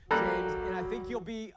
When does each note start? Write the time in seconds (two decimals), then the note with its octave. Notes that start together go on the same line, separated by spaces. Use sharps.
0.11 F#3 G3 A#3 A4 A#5 F#6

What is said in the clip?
James, and I think you'll be